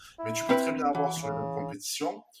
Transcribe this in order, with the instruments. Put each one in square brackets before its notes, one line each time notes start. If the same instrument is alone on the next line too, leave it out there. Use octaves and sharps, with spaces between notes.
[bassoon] E4
[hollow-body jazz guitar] C4 B4 B5
[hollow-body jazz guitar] E3 [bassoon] F#3
[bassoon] C#3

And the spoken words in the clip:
Mais tu peux très bien avoir sur une autre compétition